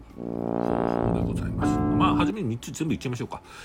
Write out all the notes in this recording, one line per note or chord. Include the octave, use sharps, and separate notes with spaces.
A#1
E1 A1 F2
D2 D3